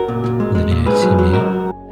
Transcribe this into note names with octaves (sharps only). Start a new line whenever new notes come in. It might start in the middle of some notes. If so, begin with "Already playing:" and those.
Already playing: F#4 A#4
A#2
A#2
G#3
G#3
A#2
G#2 G#4 B4
F#3
F#3
G#2 F#4 A#4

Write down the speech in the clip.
доверять себе,